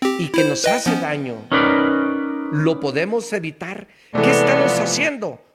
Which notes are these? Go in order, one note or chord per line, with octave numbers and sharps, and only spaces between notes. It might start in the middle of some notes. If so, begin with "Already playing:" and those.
C4 G4
E4 C5
B4 D#5 G5
F3 B3 C#4
C#4 D#4 A#4 B4 D5
C3 E3 G#3 A3 B3 A4 D5
F3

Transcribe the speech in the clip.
y que nos hace daño, lo podemos evitar. ¿Qué estamos haciendo?